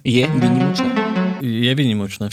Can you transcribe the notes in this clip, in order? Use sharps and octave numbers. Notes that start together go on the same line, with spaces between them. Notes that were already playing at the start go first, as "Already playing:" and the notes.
D#3
F#3
F#3
C4
A3
F#3